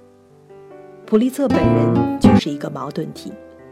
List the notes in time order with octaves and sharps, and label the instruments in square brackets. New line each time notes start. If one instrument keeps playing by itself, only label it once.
[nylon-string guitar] C4 E4
[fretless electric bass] A#2
[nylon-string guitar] C#4
[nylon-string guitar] D2 G#2 G4 [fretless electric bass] G3 G#3 B3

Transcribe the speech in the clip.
普利策本人就是一个矛盾体，